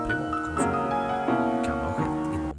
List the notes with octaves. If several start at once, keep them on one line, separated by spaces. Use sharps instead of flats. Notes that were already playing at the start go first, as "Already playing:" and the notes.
Already playing: A#2 A#3 D#4 E6
F#6
E6
C#2 C#3 F#3 A#3 C#4 E6
D#6
G#5
F#5
B2 A#3 C#4 E4
D#2 D#3 F#3